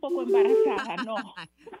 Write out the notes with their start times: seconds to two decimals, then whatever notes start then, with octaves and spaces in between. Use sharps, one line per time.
0.09 F4
0.28 G4
0.48 A4